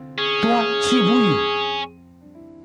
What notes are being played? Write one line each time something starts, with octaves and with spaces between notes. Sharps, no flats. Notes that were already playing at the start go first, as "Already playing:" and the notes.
C#4 G#4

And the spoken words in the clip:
သွားစီဘူးယူ